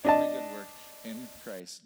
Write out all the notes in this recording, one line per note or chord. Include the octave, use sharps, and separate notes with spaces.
D4 D#5 A5